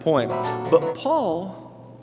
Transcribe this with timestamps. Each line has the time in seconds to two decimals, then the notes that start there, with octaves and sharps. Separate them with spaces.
0.17 A#2 F#4
0.30 F#3 G3 C5 E5 B5
0.44 A#3 D4 A4 A5
0.65 D3 F3
0.82 D#3 F#3 E4 B4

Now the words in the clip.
point, but Paul